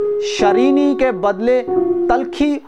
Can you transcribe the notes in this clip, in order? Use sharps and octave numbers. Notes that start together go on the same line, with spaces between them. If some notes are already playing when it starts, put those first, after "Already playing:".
Already playing: G#4
F#4
F#4
F4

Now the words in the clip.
شرینی کے بدلے تلخی